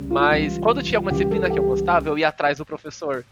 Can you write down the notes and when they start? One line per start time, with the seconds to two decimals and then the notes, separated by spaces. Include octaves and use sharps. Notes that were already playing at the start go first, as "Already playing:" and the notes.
Already playing: C#2 C#3 G3
0.11 F4
0.31 C#2 C#3 E3 G3
1.10 C#2 C#3 E3 G3 G4
1.31 A4
1.50 G4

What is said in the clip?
Mas quando tinha alguma disciplina que eu gostava, eu ia atrás do professor.